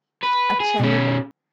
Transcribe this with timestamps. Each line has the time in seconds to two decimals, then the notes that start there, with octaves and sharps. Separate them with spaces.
0.23 B4
0.60 G#4
0.80 B2 C#4